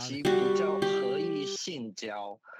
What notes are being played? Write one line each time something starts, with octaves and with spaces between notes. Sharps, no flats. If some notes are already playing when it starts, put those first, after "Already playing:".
G3 F#4
G4